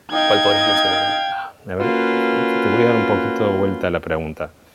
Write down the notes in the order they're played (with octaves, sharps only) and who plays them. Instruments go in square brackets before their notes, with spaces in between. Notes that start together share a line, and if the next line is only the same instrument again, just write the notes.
[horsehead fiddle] D#4 D#5 [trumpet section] F5 G5 [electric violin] G#6
[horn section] A#3 C#4 F4 F#4 B4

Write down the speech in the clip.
¿cuál podrías mencionarme? A ver, te voy a dar un poquito de vuelta a la pregunta.